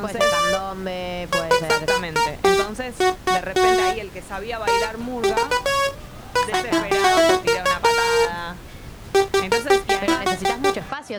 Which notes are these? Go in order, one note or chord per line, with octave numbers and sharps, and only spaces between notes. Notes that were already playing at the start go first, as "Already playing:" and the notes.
D5
C#5
B4
A#4
B4
A#4
G4
F#4
F#4
F#4
A#4
G4
A#4
B4
C#5
B4
F#4
E4
G4
F#4
E4
F#4
A#4
C#5
A#4
G4
G4
A#4
G4
G4
E4
F#4
G4
G4